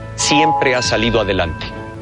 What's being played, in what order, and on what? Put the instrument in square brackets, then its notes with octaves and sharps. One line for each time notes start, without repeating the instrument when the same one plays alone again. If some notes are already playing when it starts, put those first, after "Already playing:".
[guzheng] A3 C#4 [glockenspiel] B5
[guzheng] F#5 [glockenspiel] G6 E7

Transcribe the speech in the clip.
siempre ha salido adelante.